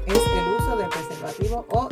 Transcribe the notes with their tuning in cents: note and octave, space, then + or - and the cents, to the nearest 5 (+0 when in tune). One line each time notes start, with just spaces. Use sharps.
A#4 +10